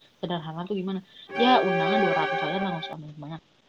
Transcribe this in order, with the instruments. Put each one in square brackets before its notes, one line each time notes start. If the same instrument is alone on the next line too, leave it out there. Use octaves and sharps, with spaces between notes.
[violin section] G4 [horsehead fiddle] C#5 G5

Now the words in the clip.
sederhana tuh gimana ya undangan 200 aja lah nggak usah banyak banyak